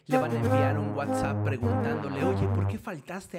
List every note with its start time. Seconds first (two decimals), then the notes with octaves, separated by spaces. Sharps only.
0.11 C4
0.21 A#2
0.30 A#3
0.42 G2 A#3
0.48 G#2 C4
1.05 C4
1.62 G2 A#3
1.71 C4
1.77 G#2 A#3
1.91 G#2
2.05 G2
2.20 C4
2.48 A#3